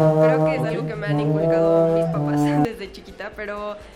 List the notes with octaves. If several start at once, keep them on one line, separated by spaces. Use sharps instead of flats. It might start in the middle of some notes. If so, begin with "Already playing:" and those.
Already playing: D#3
D3
D#3
E3
D3